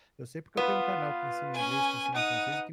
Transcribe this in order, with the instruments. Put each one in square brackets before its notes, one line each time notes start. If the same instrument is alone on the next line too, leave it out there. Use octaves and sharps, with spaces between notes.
[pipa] B3 [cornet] F4 [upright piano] B4
[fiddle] C#4 G#5
[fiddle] D#4 D#6 [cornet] F#5